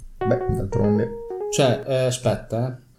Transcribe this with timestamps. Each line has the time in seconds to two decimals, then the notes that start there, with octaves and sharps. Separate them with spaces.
0.21 F#4
0.41 F#4
0.72 A#4
0.84 G#4
0.96 A#4
1.30 F#4
1.40 G#4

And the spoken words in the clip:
Vabbè, d'altronde. Cioè, eh, aspetta, eh.